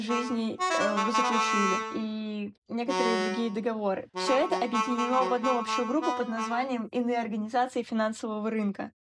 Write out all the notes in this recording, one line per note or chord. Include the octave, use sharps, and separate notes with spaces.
A3
F#4
E4
D4
A3
A3
B3
A3
F#3
F#3
A3
F#3
A3
A3
A3
F#3
A3
A3
B3
A3